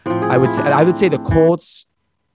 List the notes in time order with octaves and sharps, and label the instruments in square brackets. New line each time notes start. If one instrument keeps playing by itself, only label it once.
[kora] A2 F3 C4
G#4
F4
E4
D4
C4
E3